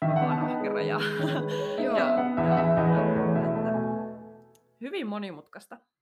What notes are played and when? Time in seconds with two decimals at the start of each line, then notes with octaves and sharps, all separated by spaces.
0.02 D#3 E5
0.16 F#5
0.21 B3
0.31 A5
0.41 D#4
0.46 B4
0.61 G#3
0.80 D#3
1.00 G#3
1.19 D#3 C#5
1.39 G#3 B4
1.51 B4
1.59 G#3 C#5
1.78 D#4 E5
1.98 B3 E5
2.17 B3 F#5
2.37 E2 E5
2.51 F#5
2.57 E2 E5
2.76 E2 D#5
2.87 B4
2.96 A3 C#5
3.16 E2 C#5
3.35 B2 E5
3.55 A3 E5
3.74 B2 G#5